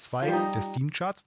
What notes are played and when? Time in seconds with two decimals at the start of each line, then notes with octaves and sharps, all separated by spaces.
0.22 F3
0.28 G3
0.33 D#4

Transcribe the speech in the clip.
2 der Steam-Charts.